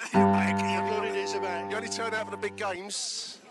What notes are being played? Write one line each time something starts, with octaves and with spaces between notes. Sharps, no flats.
G2 G3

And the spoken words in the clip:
You're back. You The only, glory days are back. you only turn out for the big games.